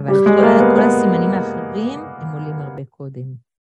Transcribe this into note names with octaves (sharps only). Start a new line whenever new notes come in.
G3
G#3
A#3
B3
B3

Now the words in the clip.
אבל חשוב... כל, ה, כל הסימנים האחרים הם עולים הרבה קודם.